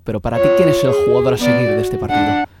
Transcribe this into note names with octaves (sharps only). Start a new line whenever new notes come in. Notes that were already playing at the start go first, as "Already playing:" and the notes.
F4 C#5
G#4
B3 D5
F#4
D4 F#5